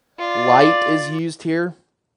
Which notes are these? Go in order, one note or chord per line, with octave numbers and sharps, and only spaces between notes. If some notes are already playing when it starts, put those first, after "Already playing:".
F4 D5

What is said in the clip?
Light is used here.